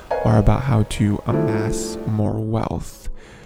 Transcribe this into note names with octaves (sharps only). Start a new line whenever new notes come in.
A#4 B4 C#5 D#5 F5 G#5
F3 G3 A3 D4 E4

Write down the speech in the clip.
are about how to amass more wealth.